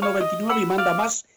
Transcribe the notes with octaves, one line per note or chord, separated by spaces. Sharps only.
C#5 F5 C#6
D#5
F#5 B5 E6
D5 F5